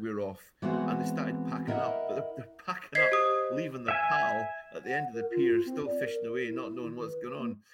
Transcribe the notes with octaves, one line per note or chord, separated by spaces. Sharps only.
E3 G#3 B3 C4 F#4
E4 A#4 D#5 E5 F#5
C5 D#5 G#6 B6 C7
G4 D#6
E5 G#5
F#5
A#4
F4
C4
D5
A#4
E4
D#3
B4
A#3